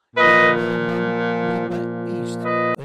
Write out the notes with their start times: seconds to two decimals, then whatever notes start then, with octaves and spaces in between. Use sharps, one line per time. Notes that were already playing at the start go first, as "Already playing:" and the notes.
0.15 A#2 F3 B4 D#5
1.68 A#2 F3
2.44 B4 D#5